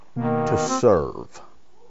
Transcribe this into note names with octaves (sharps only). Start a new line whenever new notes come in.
B2 D#3 A#3
C4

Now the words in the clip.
to serve.